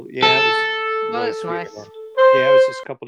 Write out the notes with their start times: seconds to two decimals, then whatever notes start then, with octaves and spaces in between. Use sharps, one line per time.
0.23 A4
2.17 C5